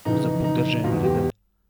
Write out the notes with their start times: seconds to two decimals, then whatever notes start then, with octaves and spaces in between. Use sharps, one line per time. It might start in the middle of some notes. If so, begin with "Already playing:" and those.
0.05 F2 C#3 E3 D#4
0.44 D#4
0.84 E2 B2 F4
1.04 G4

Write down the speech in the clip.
за поддържане на реда.